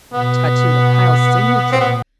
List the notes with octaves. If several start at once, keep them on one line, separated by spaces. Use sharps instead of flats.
B2 B3
A#2 C4
B3